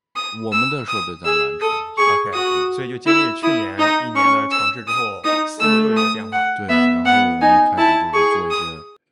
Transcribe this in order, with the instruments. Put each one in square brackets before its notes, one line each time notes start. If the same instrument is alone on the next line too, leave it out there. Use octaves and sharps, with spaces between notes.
[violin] D#6
E6
D#6
[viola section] G#4 [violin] E6
[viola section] A4 [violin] D#6
[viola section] G#4 [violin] C#6
[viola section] F#4 [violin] D#6
[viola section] E4 [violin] E6
[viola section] E4 [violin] D#6
[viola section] D#4 [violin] D#6
[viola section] C#4 [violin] C#6
[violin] E6
D#6
[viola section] D#4 [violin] D#6
[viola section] A3 [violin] E6
[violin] D#6
F#5
[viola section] B3 [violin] E5
[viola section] B3 [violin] F#5
[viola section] D#4 [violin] G#5
[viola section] E4 [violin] A5
[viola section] G#4 [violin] C#6
[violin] D#6